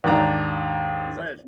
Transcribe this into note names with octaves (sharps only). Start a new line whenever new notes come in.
D#2 G#2 D4 A#5